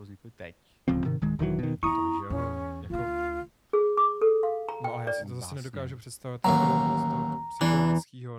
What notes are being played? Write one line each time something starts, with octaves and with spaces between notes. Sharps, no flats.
D1 C#2 F3 C4
G#2 C3 D#3
D1 D#3 G#3
E1 D#3 E3 F#3
B2 D#3
E2 E4 A#5 C#6 D#6
E2 C#4
D2 D3 F4
G#4
D6
A4
F5
A#5
G5
D5
A1 D#2 F#3 A#5
E2 E3 D4